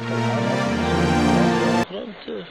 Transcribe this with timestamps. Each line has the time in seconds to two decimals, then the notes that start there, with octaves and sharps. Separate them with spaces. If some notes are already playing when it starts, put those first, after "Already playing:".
Already playing: A#2 A3 A#4
0.24 C3 G3 A#3 D5
0.60 E2 D3 F3 A#3 G5
0.95 E2 D3 F3 A#3 G5
1.30 A2 F3 A#3 A5